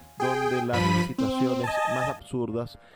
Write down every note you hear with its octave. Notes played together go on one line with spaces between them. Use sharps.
G#4 G5
G2 F3 B5 B6 D#7
C4
D#5 G#5 A5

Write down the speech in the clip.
donde las situaciones más absurdas